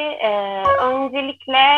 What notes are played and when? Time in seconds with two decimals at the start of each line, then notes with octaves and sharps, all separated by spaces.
0.65 C#5 C#6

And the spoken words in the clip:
Ee, öncelikle